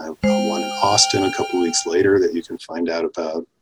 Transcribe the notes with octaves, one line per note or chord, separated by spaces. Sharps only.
G#3 C5 G5 F6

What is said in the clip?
I have one in Austin a couple weeks later that you can find out about,